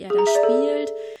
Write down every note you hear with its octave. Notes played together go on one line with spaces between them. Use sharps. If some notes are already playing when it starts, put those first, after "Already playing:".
G#4
A#5
E5
D5
A4